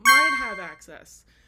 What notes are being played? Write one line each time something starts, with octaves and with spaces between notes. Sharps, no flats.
C#6 G6 C7